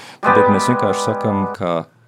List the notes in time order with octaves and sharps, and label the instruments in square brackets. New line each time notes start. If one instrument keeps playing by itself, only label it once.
[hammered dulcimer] G3 G#3 B3 G4